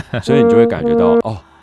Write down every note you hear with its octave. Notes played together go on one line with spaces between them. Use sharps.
A#3
A#3